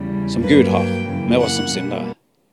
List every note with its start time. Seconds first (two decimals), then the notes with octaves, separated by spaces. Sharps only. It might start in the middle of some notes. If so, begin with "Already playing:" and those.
Already playing: E2 C#3 G3
0.43 G2 F#3 A#3 B4
0.76 G5
1.08 F#2 C#3 E3 A#3
1.40 F#5
1.73 B2 G3 A#3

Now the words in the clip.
som Gud har med oss som syndere.